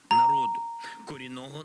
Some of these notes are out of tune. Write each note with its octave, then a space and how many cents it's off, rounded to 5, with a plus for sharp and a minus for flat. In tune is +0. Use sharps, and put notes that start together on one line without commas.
A#5 -10